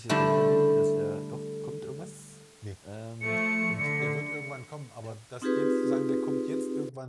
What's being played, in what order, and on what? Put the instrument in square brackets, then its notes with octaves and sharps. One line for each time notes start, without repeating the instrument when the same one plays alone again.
[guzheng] D3 G3 A3 E4
[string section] F3 A3 [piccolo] C#7
[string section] D3 [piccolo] C#7
[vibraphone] C4 D#4 F4 G4 G#4 B4